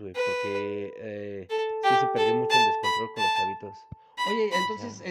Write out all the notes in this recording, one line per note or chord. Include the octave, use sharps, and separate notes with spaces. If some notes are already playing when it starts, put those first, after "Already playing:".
B4
A4
G4
A4
A5
B5
A5
B5
B5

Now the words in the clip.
güey, porque eh, sí se perdió mucho el descontrol con los chavitos. Oye, entonces,